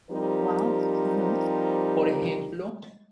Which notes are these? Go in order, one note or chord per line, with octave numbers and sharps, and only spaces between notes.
F3 G3 C4 D#4 G4 A#4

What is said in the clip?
Wow. Por ejemplo,